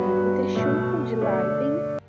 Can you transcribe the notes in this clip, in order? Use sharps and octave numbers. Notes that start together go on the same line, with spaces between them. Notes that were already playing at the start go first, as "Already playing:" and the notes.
Already playing: G2 F#3 B3 F#4 B4
B2 F#3 A3
D3 A3 D4 A4 C#5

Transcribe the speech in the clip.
o texuco de Leiden.